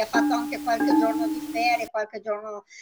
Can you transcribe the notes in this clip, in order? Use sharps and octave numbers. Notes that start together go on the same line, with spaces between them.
D4
D4
D#4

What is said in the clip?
ha fatto anche qualche giorno di ferie, qualche giorno